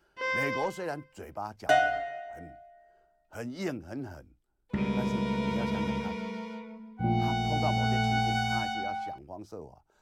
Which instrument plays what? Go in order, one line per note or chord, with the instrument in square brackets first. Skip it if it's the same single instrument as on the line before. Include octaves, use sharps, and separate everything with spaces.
[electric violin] C5
[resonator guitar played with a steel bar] D#5 F5 [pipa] F#5
[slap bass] C#2 B2 [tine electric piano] G3 [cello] A3 [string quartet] A#4 B4
[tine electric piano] A#1 A#2 [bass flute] A3 [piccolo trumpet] F#5 [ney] G5